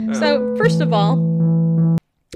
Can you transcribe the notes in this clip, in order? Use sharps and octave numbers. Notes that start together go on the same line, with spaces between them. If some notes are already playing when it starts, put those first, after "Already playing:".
Already playing: A3
B4
E3
E3
E3
E3